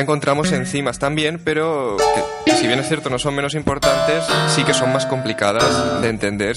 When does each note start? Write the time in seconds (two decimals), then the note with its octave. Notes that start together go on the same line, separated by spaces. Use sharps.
0.44 F#3 A#6
1.98 A4 D5 F#5 G#5 A5
2.47 D#4 F4 D#5 F#5
3.83 E3 D4 E5 A5 C6
4.28 D3 D#3 F3 G3 F#4 A4
4.67 C3
5.59 B1 F2 D3 B3 D#6